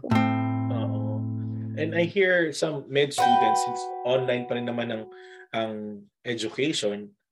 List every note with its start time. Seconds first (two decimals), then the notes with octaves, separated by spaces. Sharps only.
0.11 A2 C4
3.18 F#4 B4 G5